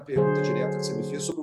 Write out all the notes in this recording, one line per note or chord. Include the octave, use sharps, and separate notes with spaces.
D3 F#3 G#4 C5